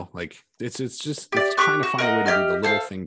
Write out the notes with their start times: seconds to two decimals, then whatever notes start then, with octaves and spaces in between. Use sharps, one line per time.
1.32 G4 D5
1.57 G4 C#6 D6 F#6
1.83 F#4
1.98 A#4 D#5 F#5
2.26 G4 C#5 D#5 F6
2.63 A4 C5 F5